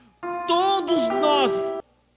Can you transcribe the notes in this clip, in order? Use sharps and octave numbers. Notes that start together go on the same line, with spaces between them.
F4
E4
G4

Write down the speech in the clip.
Todos nós